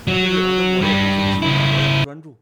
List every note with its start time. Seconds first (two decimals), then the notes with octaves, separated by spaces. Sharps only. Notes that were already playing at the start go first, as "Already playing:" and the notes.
0.07 F#3
0.82 G2 G3
1.42 C#3 E4